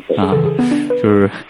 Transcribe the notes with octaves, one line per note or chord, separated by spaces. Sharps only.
G#4
C#3 E3 A4
G#4
B3
D4
B4